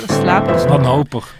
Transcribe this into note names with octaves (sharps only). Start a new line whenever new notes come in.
A1 G2 D3 A3 C4
E5 G5
F1 F2 E3 B3 C5 E5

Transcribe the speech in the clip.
Dat slapen dus Wanhopig.